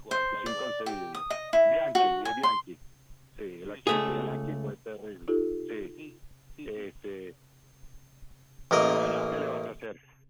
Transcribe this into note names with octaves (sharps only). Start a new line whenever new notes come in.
C5
D5
G4
D#6
D#5
E4
F#4
G#5
C6
C#2 A3 G#4
D#4 F4 G4 A4
A1 A#3 A#4 D#5